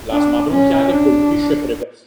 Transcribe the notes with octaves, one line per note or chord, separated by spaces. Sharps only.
D4
C#4
D4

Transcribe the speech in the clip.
L'asma bronchiale colpisce pre-